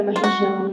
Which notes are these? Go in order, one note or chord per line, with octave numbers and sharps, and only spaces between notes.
F4
F#4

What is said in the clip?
uma região